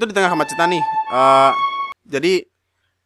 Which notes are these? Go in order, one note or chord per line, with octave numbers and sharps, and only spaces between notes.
A5
C#6